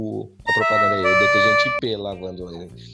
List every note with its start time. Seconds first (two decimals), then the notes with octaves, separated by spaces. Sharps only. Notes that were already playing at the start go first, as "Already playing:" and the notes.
0.47 A#5
0.61 E5
1.04 D5